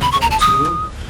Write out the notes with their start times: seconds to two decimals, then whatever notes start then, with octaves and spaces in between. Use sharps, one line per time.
0.02 B5
0.12 C#6
0.21 A#5
0.31 A5
0.40 D#6